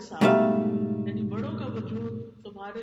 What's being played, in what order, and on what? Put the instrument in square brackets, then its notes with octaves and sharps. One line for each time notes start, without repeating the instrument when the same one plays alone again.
[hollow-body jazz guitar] G#2 B2 G3 A3 E5 F5